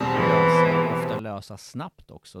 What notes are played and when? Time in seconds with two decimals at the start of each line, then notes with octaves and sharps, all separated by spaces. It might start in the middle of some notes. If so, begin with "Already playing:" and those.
Already playing: E2 B2 G3 C4
0.15 E3